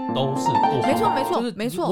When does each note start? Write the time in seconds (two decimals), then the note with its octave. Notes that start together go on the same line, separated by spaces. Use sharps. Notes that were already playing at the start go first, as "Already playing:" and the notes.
Already playing: C4 A5
0.09 A#2
0.36 C4
0.46 A#5
0.55 A5
0.63 A3 G5
0.84 F5
0.91 A#2
1.05 A#5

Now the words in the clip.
都是不好，没错没错没错。